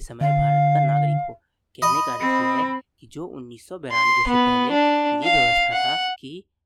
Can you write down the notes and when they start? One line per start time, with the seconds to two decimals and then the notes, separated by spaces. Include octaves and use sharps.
0.21 D3 F5
1.82 D#5 B5
2.20 C4
3.93 C6
4.28 B3
4.72 D4
5.24 F5
5.73 F#5